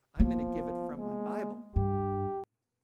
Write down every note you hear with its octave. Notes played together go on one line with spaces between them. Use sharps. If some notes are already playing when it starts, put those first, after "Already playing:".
F3 A#3 B3
G#3
G2 G4